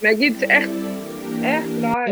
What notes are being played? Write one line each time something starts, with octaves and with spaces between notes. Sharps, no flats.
G3 C4 E4 A4 D5
E3 A#3 D4 G4 A#4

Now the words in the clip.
Maggie, het is echt, echt waar.